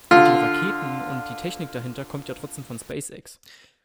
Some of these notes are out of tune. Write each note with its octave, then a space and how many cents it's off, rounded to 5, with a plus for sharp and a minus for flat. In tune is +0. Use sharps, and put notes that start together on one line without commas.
D3 +0 F4 +0